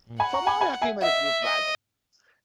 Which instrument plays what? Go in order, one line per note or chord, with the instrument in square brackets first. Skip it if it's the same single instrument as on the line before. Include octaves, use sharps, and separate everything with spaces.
[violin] F#5 [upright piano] G#5 B5
[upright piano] A#5 C#6
G#5 B5
G#5 B5
E5 G#5
[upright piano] D#5 F#5 [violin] E5
[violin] D#5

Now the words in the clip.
فما لها قيمة الفلوس بعد